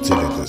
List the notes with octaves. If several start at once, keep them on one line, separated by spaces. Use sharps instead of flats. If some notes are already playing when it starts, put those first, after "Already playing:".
Already playing: B3 C#4
D5